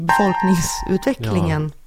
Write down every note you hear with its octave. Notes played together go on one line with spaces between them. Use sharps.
G5 A5 A#5 C6 G6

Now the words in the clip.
befolkningsutvecklingen.